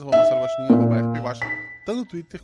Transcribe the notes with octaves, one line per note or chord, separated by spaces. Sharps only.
E5
A#2
B6